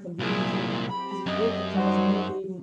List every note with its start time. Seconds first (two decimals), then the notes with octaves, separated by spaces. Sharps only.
0.19 C2 A#2 F#3 E4 G#4
0.89 C4 G4 B5
1.26 F#2 D#5
1.73 G3 D#4 F#4 C5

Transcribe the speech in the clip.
von Jugendlichen, die sich wirklich krass Mühe geben,